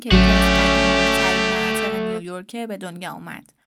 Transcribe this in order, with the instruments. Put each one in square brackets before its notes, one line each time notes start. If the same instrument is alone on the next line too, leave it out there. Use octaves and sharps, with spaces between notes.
[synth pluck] A1 F#3 [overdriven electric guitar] A3 F#4 [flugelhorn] C#4 [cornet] G4